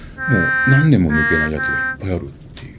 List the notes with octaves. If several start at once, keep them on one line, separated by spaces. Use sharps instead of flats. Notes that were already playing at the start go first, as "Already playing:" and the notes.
C4
A#3
C4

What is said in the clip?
もう何年も抜けないやつがいっぱいあるっていう。